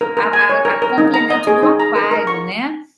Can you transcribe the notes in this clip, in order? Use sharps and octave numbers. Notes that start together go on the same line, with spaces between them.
A#4
A#4
G#5
C#5
A#4
A#4
D#4
A#5
D#5
G#4
D#4
A#5
A#4
A#4
C#6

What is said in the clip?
a, a, a complemento do aquário, né?